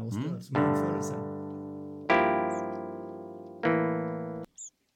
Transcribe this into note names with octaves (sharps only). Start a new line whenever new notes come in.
G2 D3 A3
G2 F3 A#3 E4 G4
A2 E3 A#3